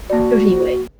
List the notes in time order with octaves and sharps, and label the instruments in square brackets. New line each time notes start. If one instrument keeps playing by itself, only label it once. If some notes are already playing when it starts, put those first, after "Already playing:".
[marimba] A#3 D5 [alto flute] F#4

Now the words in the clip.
就是因为